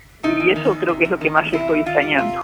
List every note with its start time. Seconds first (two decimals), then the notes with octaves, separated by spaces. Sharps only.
0.23 C3 D#4
0.40 E2
0.56 D#3
0.72 E2
0.88 C3
1.05 E2
1.21 D#3
1.37 E2
1.53 C3 E4
1.70 E2
1.86 D#3 F4
2.02 G3
2.18 C3 F4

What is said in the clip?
y eso creo que es lo que más estoy extrañando.